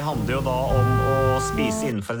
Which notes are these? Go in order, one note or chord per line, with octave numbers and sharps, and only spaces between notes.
A#1 D#3
A1 A2 G4
F2 D#3 A3